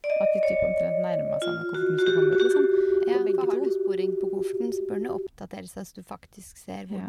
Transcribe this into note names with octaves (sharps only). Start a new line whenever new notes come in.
D5
D#5
C#5
F4
F#4
F#4
G4
F#4
G4
G4
F#4